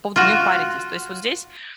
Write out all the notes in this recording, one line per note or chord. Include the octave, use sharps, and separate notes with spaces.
F4 F#4